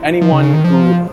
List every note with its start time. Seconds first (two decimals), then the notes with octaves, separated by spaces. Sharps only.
0.21 F3
0.32 C#3
0.43 C#3
0.54 D#3
0.64 F3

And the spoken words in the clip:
Anyone who